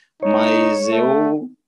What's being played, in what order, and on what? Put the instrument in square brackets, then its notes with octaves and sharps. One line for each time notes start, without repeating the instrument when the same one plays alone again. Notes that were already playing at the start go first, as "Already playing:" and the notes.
[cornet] D#4 [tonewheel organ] C#5
[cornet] A3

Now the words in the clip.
mas eu